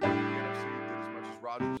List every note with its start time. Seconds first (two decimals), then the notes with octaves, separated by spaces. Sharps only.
0.01 A2 G3 D4 G4
1.60 C3 G3